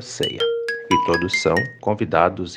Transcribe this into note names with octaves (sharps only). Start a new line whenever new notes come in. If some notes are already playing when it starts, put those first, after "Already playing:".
F#7
A#4
G#6
B5
G#6
C7
A#6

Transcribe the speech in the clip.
Ceia. E todos são convidados